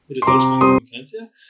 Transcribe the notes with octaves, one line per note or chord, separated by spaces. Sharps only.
C6
C3 A#5 D6
G3 C4 C6 D#6